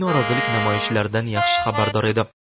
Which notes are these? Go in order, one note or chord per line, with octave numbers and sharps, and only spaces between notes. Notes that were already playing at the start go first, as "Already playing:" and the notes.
G#3 A#3
F4
D4